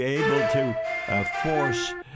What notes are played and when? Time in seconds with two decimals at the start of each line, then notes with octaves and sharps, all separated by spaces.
0.17 A4
0.35 E5
0.83 F5
1.32 G5
1.54 F4